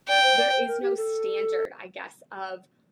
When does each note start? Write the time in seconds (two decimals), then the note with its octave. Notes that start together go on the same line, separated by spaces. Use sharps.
0.08 D5 G5
0.23 C5
0.38 D5
0.52 C5
0.67 A#4
0.82 G4
0.97 A4